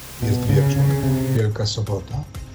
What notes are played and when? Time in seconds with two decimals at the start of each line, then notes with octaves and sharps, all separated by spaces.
0.22 B2
0.49 C#3
0.76 C#3
1.03 C3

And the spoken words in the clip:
Jest wieczór, Wielka Sobota,